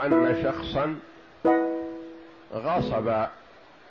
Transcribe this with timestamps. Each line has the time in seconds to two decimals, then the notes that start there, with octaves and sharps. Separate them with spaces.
0.11 E4 B4 E5
1.45 E4 B4 D#5 F#5
2.77 G#3 B3 F#4 B4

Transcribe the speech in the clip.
أن شخصا غصب